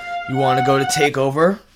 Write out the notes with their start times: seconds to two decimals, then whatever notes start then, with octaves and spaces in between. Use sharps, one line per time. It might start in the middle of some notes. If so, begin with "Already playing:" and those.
Already playing: F5
0.35 F#5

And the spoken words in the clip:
you want to go to TakeOver.